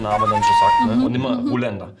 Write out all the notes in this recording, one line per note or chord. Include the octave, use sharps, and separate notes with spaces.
F#5
C#6
D#6
A5
A#5